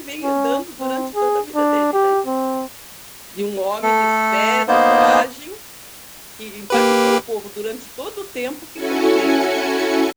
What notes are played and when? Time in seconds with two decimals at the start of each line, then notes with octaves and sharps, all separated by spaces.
0.23 C#4
0.80 C4
1.15 G#4
1.56 D4
1.93 G4
2.26 C4
3.83 A3 A4
4.68 A#3 B3 D#4 C5
6.70 A#3 G4 B4
8.73 C#4 E4 F#4 A4 G#5 C#7